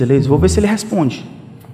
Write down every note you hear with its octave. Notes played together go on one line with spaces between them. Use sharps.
D#3
C3
B2
E2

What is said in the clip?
eleitos? Vou ver se ele responde.